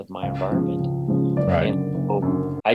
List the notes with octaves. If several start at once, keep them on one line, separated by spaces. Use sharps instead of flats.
C#2 F5
C#3 F3 G#3
C#2
C#3 F3 G#3
F#1 D5
F#2 D3
F#1
F#2
D3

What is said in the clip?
of my environment. Right. And so I